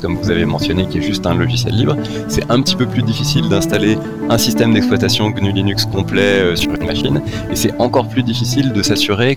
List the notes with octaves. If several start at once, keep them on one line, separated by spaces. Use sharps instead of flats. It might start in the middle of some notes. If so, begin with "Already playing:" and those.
Already playing: E3
D4
A3
D3
D4
F#3
D4
F#3
B2
B2
A2
D4
A3
A3
D3
D3
F#3
A2
D3
D3
E3
E4
A3
D3
A3
D4
A3
D4
B3
A2
B2
D4
A2
A2
A2
E3
B3
E3
A3
D4
A3
D3
E4
A3
D4
D4
A2
A2
B2
B2
E4
A3
D4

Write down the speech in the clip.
comme vous avez mentionné, qui est juste un logiciel libre. C'est un petit peu plus difficile d'installer un système d'exploitation GNU Linux complet euh, sur une machine, et c'est encore plus difficile de s'assurer